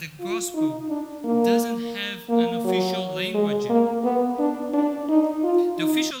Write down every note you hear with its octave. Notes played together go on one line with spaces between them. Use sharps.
F4
D#4
D4
A#3
A#3
F#3
G#3
A#3
B3
D4
D4
D#4
F4
D#4